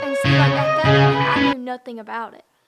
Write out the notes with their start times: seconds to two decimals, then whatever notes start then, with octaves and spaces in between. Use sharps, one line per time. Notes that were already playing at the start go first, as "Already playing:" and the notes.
Already playing: C#5
0.25 C#3
0.55 D#5
0.85 C#3 G#4
1.15 B4
1.36 C#4